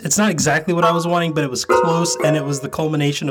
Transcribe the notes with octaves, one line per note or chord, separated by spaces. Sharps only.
B4 A5 C#6
F#4 A4 B4 C5 A#5 C6
G4 G#4 C5 D#5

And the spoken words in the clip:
It's not exactly what i was wanting but it was close and it was the culmination